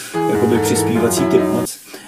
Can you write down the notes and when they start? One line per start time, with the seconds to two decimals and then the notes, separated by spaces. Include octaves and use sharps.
0.13 E3 G#4
0.34 G#2
0.55 G#2 A4
0.65 A#4
0.75 E3 A4
0.95 F#2 F4
1.17 F#2 E4
1.37 F#2 D#4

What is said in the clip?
jakoby přispívací typ moc.